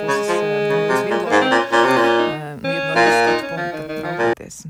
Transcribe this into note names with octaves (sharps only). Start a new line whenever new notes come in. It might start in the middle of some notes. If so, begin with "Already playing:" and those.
Already playing: G#3
C#3
F3
C#3
C3
A#2 G#3
A#3
G#2
C4
A#2
C#4
A#2 C#4
C3 C#4
A#2
C#4
D#4
C#4
A#2 F4
D#4
F4
D#4
C#4
F3
D#3
D#3
F3
A#2